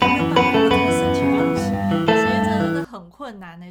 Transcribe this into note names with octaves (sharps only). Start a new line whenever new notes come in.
F#2 B3 B4
E3
F#2 B3 B4
C#3 A3 A4
F#2 B3 B4
E3
F#2
C#3
E3
G2
G2
E3
E3 A3 A4
G2
G2
E3